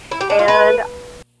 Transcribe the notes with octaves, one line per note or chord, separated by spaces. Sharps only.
E4
G4
D4
F4
B4